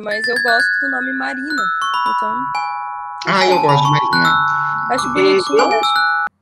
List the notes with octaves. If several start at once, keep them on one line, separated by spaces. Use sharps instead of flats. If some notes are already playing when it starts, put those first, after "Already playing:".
A6
A6
G#6
F#6
G#6
F#6
E6
C#6
B5
B5
G#5
G#5
A5
B5
C#6
F#6
E6
D6
D6
G#5
G#5
E6
F#6